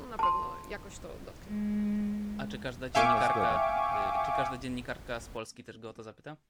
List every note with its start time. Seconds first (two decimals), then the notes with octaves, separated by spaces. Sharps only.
0.19 A5 C6
1.46 G#3
2.95 E5 F5 G5 G#5 C#6 D6